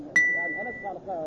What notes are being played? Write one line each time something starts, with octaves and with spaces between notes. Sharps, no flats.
B6